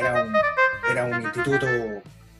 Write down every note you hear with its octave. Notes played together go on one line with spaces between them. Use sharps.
C5
D#5
D#5
D5
C5
A#4
F4
D#4
F4
G4
A4